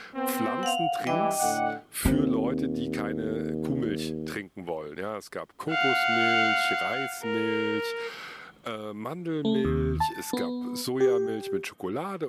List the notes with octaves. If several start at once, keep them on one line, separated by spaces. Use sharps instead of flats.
B3 C4
F5 F#5
G2 E3 D#5 G5 D6
A2 D3 F#5
D#2 C4
F5 F#5
A#4
A3
D#2
A5
B3
G4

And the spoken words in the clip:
Pflanzentrinks für Leute, die keine Kuhmilch trinken wollen. Ja, es gab Kokosmilch, Reismilch, äh, Mandelmilch, es gab Sojamilch mit Schokolade